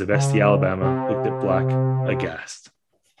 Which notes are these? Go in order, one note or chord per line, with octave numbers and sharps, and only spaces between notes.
C#3
C3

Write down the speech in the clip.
of ST Alabama looked at Black aghast.